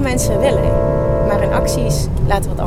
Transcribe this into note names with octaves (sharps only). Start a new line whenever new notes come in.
A3 E4 A#4 C5 D5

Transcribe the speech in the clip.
mensen willen, maar in acties laten wat